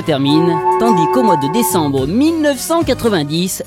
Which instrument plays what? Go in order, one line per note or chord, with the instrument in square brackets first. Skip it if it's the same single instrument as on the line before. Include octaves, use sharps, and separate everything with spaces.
[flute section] F#4 A5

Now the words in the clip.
termine, tandis qu'au mois de décembre 1990,